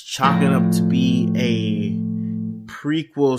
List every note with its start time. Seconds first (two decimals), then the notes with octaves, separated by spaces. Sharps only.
0.23 A2 F3 A#5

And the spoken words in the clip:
chalking up to be a prequel